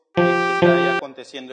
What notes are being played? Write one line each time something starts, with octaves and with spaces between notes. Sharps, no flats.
F3 G4
F3 G4